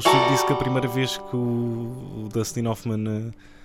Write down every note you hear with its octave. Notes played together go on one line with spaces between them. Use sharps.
G3 F#4 A4 A5 A#5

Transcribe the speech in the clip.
Streep disse que a primeira vez que o, Dustin Hoffman